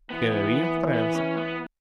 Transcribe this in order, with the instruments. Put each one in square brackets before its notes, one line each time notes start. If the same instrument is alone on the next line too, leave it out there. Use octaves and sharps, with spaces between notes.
[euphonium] E3 [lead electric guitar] B3
[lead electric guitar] B3
B3
B3
C#4
B3